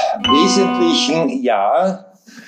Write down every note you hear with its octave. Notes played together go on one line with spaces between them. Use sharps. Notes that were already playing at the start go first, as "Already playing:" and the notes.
B3 C6 F#7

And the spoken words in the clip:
Wesentlichen ja.